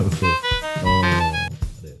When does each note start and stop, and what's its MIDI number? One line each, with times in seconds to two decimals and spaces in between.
0.23 0.36 72
0.44 0.57 71
0.63 0.80 63
0.85 0.98 83
1.03 1.16 53
1.20 1.28 81
1.33 1.45 80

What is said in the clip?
そう。うん。